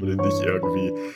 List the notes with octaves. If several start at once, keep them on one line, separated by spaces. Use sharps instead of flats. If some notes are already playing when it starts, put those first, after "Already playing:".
Already playing: G2
E3 C#5 C#6
D4 B4 B5